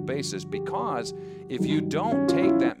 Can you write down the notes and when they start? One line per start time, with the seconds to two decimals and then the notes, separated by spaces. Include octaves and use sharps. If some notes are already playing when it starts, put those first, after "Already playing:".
Already playing: G2 D3 F3 F#4
0.52 G4
1.58 G2 D#3 F#3
2.12 C#4
2.28 F4
2.42 E4
2.47 F4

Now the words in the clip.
basis because if you don't take that